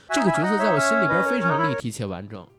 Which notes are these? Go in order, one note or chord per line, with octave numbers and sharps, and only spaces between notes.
F#4 E5 G#5
D#4
E4 E5 G#5
C#4
D#4 D#5 F#5
C#5 E5
C#4
B4 D#5
A#4 C#5
C#4
D#4
E4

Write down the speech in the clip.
这个角色在我心里边非常立体且完整。